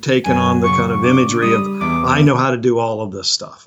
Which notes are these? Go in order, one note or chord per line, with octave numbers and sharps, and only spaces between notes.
F#2 G#5
C#3 C#6
D4 D6
G3 D#6
E2 D6